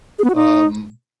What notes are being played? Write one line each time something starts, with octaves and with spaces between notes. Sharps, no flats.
G#4
B3
F#4
D#4